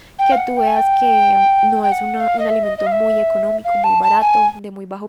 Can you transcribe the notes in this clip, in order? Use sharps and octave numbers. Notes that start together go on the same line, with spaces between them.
G5
F5
F#5
G5
G#5
G5
G5
F#5
F5
D#5
E5
D#5
D#5
F5
E5
F5
A5
A5
G#5